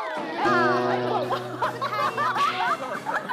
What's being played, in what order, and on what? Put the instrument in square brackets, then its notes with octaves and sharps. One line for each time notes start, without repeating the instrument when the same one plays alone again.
[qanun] B2 F4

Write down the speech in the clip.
局吧？哎，我我是